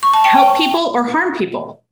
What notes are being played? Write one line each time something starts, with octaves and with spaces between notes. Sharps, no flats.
C#6
A5
G5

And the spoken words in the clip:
help people or harm people.